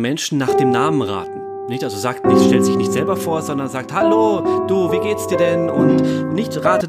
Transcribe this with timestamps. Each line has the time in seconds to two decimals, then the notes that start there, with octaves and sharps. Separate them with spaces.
0.48 G4
2.24 A2 G3 C4 F#4
4.00 E4
4.45 F#4
4.89 A4
5.33 C5
5.76 D#3 F#3 C4
6.65 D#5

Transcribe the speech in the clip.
Menschen, nach dem Namen raten. Nicht, also sagt nicht, stellt sich nicht selber vor, sondern sagt, hallo, du, wie geht's dir denn? Und nicht, rate